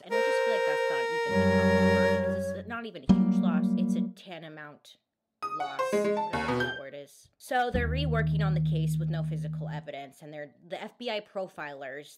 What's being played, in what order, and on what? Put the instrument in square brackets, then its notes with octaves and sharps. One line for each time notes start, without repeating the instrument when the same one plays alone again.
[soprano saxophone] A#4 [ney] C5
[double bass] F#2 G3 [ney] C#5
[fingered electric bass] F#3 G3 A#3
[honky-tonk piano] D#6
F#5
C5
G#3
G#3
A5
D#2
B2
G6
[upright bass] D#2 D#3